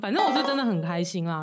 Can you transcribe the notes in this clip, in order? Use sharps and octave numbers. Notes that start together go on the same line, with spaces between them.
G4
C4
C#4
C#5